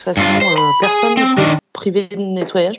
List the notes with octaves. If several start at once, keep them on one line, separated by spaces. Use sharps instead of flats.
G2 F4
C5
B5
G#4
C4
D#3 D4